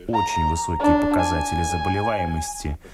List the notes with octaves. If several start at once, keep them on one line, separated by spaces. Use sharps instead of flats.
A#5
D4
G#5